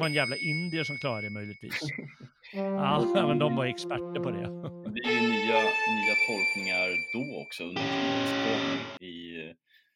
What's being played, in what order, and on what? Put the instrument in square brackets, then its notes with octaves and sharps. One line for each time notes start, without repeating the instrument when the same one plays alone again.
[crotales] C#7
[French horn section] G3
F4
F4
F3
[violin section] A4
A5
D7
[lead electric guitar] C#4 G4